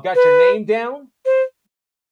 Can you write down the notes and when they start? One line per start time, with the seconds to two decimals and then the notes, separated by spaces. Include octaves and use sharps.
0.15 B4
1.26 C5